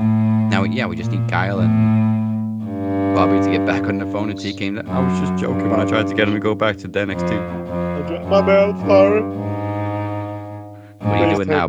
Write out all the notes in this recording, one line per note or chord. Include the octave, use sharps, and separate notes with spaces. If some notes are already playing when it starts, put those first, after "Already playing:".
Already playing: A2
A#2
A2
G2
F#2
G2
F2
F2
F#2
G2
G#2
G#2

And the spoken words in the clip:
now, yeah, we just need Kyle and Bobby to get back on the phone and see came. I was just joking when I tried to get him to go back to NXT. That's right. My bad. Sorry. What are you Please doing now.